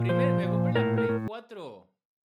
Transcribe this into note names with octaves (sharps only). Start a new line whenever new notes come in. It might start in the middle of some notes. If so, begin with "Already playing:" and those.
Already playing: A#2
F3 C5
A#2
A2 A#4
A#4
A2